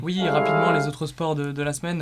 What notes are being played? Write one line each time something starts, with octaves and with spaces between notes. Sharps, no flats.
G3 G#3 C#4 E4 A4 F5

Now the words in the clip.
Oui, rapidement, les autres sports de, la semaine.